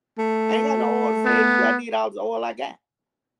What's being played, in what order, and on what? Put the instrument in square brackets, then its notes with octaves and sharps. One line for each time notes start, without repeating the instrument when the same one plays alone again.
[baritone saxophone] A3
[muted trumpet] B3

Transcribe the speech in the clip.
I ain't got no oil to sell you. I need all the oil I got.